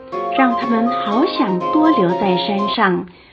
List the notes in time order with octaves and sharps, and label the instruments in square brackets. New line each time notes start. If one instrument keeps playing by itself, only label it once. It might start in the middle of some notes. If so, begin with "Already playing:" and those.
Already playing: [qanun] C4 A#4
[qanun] F#3 A#3 F4 G#4 [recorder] C#6
[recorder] D#6
C6
[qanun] C#3 F3 C4 F4 [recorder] C#6
[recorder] D#6
D#6
[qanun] G#3 C4 D#4 [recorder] C#6
[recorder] C6
C#6
C6
A#5
[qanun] C#3 F3 G#3 C4 [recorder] C6
[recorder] C6
[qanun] F#3 C#4 F4 G#4 [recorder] A#5
[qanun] C3 [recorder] C6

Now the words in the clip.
让他们好想多留在山上，